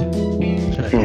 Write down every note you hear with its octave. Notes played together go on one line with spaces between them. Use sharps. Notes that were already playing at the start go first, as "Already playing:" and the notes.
Already playing: F3
G#3
F3